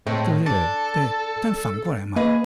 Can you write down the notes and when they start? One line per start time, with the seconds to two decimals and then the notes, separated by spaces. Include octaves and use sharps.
0.07 A2 G#3 A3 C4
0.46 D4 A4 A6
2.16 A#3 G#4 B4 D#5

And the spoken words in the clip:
对不对？对对。但反过来嘛，